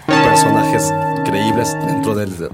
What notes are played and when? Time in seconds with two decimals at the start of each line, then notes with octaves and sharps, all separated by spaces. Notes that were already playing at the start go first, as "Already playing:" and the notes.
0.08 D#3 C#4 A5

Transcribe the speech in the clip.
Personajes creíbles dentro del